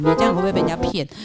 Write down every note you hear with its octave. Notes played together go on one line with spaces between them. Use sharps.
E4 G#4 A#4 B4
A#3 C4 G#4 C5
G4
B2 D3 F3 G#3 A#3 C4
F#2 F3 B3